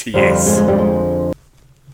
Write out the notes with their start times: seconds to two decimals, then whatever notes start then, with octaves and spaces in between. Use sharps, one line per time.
0.14 F2 D3 F3 G3
0.46 G#3
0.57 G#3
0.68 G3
0.78 G#3